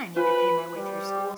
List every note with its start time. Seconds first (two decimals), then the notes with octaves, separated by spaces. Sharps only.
0.16 F4 B4 C5 G#5
0.76 G3